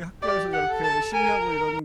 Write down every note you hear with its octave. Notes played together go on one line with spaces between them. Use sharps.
G4 D5
F#5
A4
A5
A#4 G#5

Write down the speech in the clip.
학교에서 저렇게 시위하고 이러는